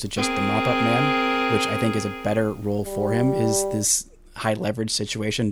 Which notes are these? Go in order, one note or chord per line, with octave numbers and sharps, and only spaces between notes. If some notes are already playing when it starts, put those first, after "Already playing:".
C4 G#4 A#4
G3